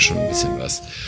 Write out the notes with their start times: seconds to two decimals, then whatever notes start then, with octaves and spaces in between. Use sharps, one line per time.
0.04 G#4
0.15 D#5
0.27 F4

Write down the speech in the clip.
schon ein bisschen was.